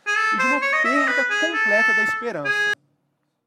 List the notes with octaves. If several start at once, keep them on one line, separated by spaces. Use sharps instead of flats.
G#4
A4
C5
C#5
D#5
E5
D#5
B4
G#4
A4
G#4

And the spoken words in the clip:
e de uma perda completa da esperança.